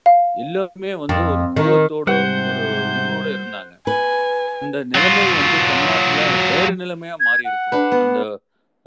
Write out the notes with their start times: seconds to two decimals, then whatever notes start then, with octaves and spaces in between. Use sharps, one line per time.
0.06 F5
1.09 F2
1.56 D#3
2.07 G#2 C3 G3 C5 F#5 G6
3.87 B4 G#5
4.95 F#3 F4
7.20 G#6
7.45 F#5
7.72 D4 B4
7.92 B3